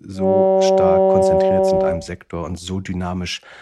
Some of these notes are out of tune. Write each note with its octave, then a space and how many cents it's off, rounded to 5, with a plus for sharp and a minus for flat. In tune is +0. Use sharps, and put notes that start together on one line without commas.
G3 -45